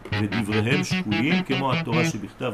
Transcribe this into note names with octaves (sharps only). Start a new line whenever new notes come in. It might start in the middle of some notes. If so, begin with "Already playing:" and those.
G#2
F#2
G#2
F#3
F#3
E3
F#3
F#3
E3
E3